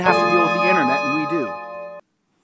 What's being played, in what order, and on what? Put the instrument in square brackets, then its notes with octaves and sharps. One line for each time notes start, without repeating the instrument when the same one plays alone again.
[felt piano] F3 F#3 A3 [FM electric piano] D5 C6 A6 [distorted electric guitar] G#5 [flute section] D#6